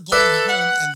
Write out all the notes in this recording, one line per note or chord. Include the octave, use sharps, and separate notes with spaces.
A4 B4 D5 E5
F#5